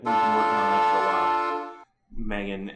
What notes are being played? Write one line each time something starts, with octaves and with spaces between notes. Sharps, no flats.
D4 F4 A4